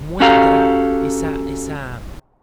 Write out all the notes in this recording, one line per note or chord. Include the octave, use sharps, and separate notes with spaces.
C#4 F#4 G4 A4 F5 A#5